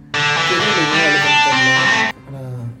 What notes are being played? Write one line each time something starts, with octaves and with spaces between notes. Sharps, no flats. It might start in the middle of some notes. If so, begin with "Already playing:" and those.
D3
E3
D3
G3
D4
C4
E3
G3
A3